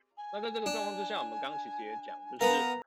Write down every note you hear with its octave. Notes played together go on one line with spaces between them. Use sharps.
G#5
D4
B3 A#4 B4 F5 A#5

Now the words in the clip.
那在这个状况之下，我们刚刚其实也讲，就是